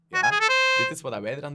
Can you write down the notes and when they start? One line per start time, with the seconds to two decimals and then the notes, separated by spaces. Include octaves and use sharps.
0.14 F#4
0.23 G#5
0.31 G#4
0.40 A4
0.49 C5